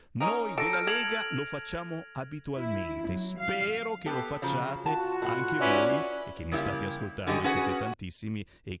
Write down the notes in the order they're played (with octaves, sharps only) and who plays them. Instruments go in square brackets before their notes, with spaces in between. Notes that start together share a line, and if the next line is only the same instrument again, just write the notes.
[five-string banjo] C#4 D#4 A#4
[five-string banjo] A4 [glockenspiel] A#6 D7
[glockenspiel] F6
[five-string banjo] A4 [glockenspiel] G#6 F7 F#7
[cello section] E4
F#3
F5
[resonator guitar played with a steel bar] B3 G4 A4
C#3 F3 F#3
[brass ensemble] F4 F#4 [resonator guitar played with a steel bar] A5
[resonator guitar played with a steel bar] A2 F#5
[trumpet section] C#4 E4 B4 [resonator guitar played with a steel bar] D5
[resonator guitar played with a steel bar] C#3 G3 A#3 E4 G4
D3 C#4 F#4 G4 D#5
C#4 F#4 G#4 B4 F#5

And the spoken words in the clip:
Noi della Lega lo facciamo abitualmente. Spero che lo facciate anche voi e che mi state ascoltando e siete tantissimi e